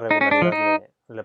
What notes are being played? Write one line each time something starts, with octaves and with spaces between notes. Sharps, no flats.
D#4
C#4
D4
F3
D#4